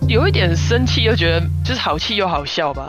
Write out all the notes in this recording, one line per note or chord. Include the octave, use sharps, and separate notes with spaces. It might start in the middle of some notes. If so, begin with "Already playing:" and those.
F2 D3 C4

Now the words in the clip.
有一点生气，又觉得就是好气又好笑吧。